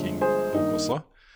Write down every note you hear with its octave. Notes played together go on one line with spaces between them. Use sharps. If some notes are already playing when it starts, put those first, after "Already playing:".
Already playing: G1 G2 F3 G#3
G#4 C5
G2 D#3 A#3 D#4